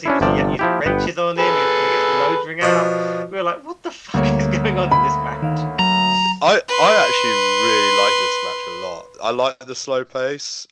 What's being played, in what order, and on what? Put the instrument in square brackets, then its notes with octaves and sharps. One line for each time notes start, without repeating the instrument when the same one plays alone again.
[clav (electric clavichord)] C#4 D4 E4
G1 C3 F3 D5 A5
F3 E4 G4
G1 B3 B4 F#5 G5
[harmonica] G#4 A4 B4
[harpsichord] B2 F3 D4
[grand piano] D2 A#3 C#5 [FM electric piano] G3
[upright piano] B5
[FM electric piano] D#3 F5
[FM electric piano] F#3 [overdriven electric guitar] A#5
[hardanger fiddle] B4 C6